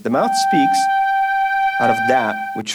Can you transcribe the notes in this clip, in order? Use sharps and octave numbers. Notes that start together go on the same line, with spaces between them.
G5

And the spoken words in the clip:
The mouth speaks out of that which